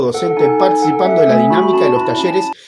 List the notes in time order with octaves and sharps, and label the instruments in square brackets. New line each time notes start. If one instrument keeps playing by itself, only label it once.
[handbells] A4 F#5
D#4 G#5
D#4 G#5
A4 F#5
C#4 E5
A3 G#5
F#4 B5
C#4 A5
E4 B5
C#4 A5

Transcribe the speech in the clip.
docente participando de la dinámica de los talleres